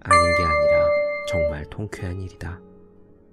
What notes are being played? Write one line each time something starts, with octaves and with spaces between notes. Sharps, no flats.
D5 C7